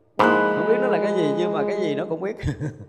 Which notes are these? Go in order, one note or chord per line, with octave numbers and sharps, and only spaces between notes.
G#2 F3 G#3 A#3 E4 B5 F#6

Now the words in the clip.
Không biết nó là cái gì nhưng mà cái gì nó cũng biết.